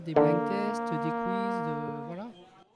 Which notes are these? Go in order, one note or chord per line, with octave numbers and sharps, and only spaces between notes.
D3 A#3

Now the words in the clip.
des blind tests, des quiz, voilà.